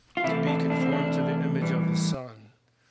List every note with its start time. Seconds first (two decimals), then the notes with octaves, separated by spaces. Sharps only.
0.17 F4
0.24 C3 E3 A3 E4
0.47 D4
0.70 D4
0.81 C4
0.92 D4
1.61 A2 E3 G3